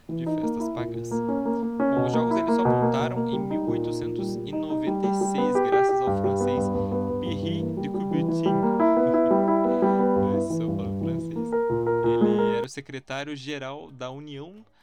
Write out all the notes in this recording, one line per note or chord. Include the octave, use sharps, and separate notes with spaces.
E3
D#4
A#3
E4
A#2
A#2
A#3
C#4
A#3
A#3
C#4
B2
A#3
E4
A#3
B2
A#3
B2
A#3
G3
D#4
A#2
D#4
A#2
G3
G3
D#4
D#4
G3
G3
G3
B3
G4
G4
G4
G2
G3
B3
G2
G2
B3
G2
G2
E3
A#3
G3
G3
E3
E3
G3
A#3
E4
B3
E4
G3
E4
B3
G3
B3
G2
E4
E3
G2
G2
E3
E3
A#3
A#4
A#2
A#4
A#2
G#3
A#4